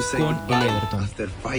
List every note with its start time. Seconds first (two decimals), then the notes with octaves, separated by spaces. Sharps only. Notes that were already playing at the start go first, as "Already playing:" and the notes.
Already playing: B4
0.21 E3
0.52 E3 A4
0.61 B4
0.68 A4